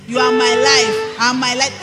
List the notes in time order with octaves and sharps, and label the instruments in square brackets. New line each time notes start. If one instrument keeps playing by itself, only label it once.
[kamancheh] A4